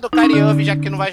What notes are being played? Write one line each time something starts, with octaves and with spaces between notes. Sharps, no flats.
D#4
C#4
D3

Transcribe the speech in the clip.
do Kyrie Irving, já que não vai